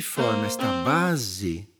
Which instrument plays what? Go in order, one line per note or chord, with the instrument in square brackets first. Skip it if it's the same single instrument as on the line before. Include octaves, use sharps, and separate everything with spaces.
[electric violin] A#3 [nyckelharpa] C5
[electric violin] C4 [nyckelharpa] C5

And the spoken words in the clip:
forma esta base,